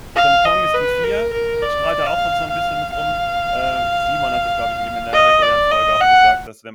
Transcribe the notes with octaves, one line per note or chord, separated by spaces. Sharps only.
F5
D#5
B4
A#4
A#4
D5
F5
F5
F5
D#5
D5
D#5
F#5